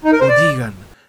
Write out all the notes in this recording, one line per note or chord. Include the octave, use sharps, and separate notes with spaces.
D#4
A#4
C5
D5